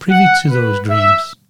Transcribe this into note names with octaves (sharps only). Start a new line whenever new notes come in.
F#5
B4
E5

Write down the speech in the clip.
privy to those dreams.